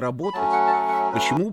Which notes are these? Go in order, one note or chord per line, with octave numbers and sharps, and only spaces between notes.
B5
F#3 A3 C#4 A5
F#5
A5
F#5
F#5
E5
F#3 A3 C#4 B4